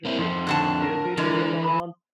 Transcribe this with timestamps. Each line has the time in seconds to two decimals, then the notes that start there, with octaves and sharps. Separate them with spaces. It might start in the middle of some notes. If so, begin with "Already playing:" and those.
0.05 A#3 C4 E4
0.19 F2 D#3 F3 C6
0.47 A2 D3 A5
0.82 A#4
1.17 D3 E3 G#3
1.64 G#5 B5